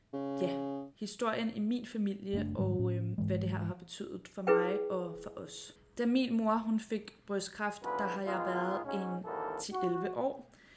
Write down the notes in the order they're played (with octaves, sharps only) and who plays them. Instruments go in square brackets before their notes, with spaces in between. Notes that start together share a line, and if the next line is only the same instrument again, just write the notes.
[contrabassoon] C#3
[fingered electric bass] F#1 A3 D4
G#2 D#3 G3
A2 C#4
G#2 E3 G#3
[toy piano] E4 G#4 B4 G5
[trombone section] E2 D3 F3 F#3 C#4 B4
D#3 G#3 B3 D#4 F4
G#2 C#4
G#1 D#2 D3 E3 A4 A#4
F#4